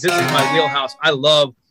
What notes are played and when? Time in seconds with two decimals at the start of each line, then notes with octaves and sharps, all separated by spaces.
0.08 F3
0.18 C3
0.28 D#4
0.38 C#4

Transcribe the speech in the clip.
This is my wheelhouse. I love